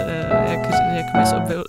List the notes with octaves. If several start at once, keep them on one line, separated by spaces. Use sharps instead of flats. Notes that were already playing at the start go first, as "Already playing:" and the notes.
Already playing: B2 E5
B2 G#3 E5
F#5
A2 F#3 A3 F#5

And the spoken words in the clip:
eh, jak, jak my s, obil,